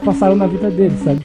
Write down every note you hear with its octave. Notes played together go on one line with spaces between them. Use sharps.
C#4
G#4
D4
B4
G3
C#4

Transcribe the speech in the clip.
passaram na vida deles, sabe?